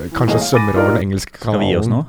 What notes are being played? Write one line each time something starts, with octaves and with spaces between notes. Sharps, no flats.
E3
G1 E2 A3 A#3 G#4 D#5
F5
G#5 B5 D6 A6 A#6 D#7
D#4 F4 G4 A#4 D5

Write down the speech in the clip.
kanskje svømmer over den engelske Skal vi gi oss kanalen.